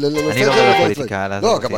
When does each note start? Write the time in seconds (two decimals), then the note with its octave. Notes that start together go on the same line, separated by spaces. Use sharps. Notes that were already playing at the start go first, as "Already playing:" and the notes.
0.14 C5
0.48 A#3 G4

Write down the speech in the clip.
אני לא מדבר פוליטיקה, לא, גם אותי.